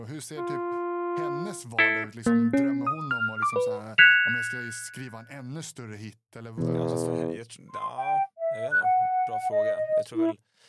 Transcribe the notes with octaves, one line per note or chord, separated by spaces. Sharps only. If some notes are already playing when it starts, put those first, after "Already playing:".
F4
E4 A4
A#3
C#4
D#6
F6
D6
B4
F#6 G#6 B6 C#7 E7 F7
E2 B2 E3
C6
G5
E5
F#6
F#5
D#5
E4